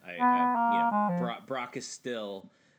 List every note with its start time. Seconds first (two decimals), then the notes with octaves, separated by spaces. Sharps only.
0.20 B3
0.38 B3
0.56 A#3
0.92 G#3
1.09 F3